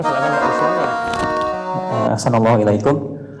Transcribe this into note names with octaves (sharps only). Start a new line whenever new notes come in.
A#3 D#4 D#5
C#4 C#5
C5
B3 D#4 F#4 B4
C5
B3 B4
A#3
D#4 F#4
F#3
A3 C4